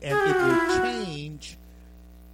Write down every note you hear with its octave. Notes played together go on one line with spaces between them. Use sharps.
G#4
G4
F#4
F4
E4
F#4